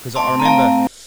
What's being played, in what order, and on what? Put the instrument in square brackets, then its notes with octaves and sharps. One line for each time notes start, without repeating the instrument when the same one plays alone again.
[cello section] A2 A3 C4 [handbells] A5 C6
[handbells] A#5
F5 A5